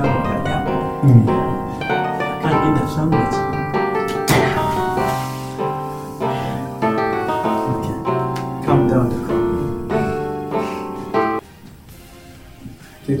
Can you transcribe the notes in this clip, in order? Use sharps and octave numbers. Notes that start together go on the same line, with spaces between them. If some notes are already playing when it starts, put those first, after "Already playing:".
G2 D#3 G3 A#3 C5
D#5
F#5
D#3 F#3 C4
D#3 F#3 C4
G5
D3 F#3 A#3 F#5
D#5
D5
A#4
D#3 G3 C4 A4
D3 G3 C4 G4
G4
G4
G2 F#3 A#3 D4 G4
A4
G4
C3 F#3 A3 G4
D#4
F#4
C3 G3 C4 G4
D3 G3 C4
C3 G3 A#3 D4
A2 A3 D4 A4
G4
F#4
D#4
A2 A3 C4 D#4
C3 F#3 C4
A#2 G3 D4
A#2 A3 D4
G2 D3 A3 F#4
G2 F#3 A3 C4
A2 A3 C4 G4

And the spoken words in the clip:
out of the airport. Mm. Yeah. I can't eat that sandwich. Okay, calm down the call. Get